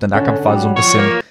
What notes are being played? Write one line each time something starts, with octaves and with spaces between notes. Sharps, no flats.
D3 C#4
F#3 G3
F3 C#5
A#3